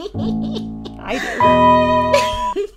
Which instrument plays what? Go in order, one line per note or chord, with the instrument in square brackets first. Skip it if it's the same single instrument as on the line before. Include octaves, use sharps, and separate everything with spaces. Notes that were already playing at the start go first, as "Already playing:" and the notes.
[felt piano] A1
[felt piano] E2 B2 [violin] D#5 [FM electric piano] B5